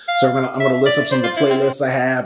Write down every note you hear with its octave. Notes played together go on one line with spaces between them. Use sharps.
F5
E5
D5
C5
F4
E4
C4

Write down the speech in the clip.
So we're gonna I'm gonna list up some of the playlists I have.